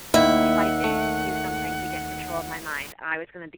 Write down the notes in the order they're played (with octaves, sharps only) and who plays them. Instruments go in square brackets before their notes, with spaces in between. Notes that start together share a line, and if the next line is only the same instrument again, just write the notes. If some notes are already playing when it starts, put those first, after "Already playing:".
[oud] D#2 A#3 [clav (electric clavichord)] E4 [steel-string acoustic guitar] E5 [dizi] F#5
[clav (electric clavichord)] A3